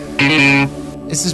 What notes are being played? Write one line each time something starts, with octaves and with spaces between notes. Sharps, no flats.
C#3
D#3
C#3